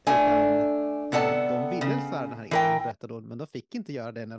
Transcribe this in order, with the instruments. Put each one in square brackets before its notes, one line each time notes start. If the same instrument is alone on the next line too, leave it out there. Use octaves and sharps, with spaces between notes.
[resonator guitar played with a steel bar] A3 D4 G#5
C3 B3 A4 D5 A5
C#3
E3 A#4 G5